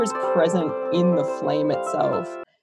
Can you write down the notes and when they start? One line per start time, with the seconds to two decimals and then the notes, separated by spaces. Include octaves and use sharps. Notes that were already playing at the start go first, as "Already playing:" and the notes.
Already playing: C4 A4
0.10 C5 D5
0.23 G3 C5
0.38 D5
0.53 G3
0.60 C5
0.69 D5
0.77 C5
0.82 C4 D5
0.94 C5
1.03 D5
1.12 E4 C5
1.21 D5
1.28 C5
1.43 G3
1.72 G3 F5
1.86 E5
1.99 F4 D5
2.13 E5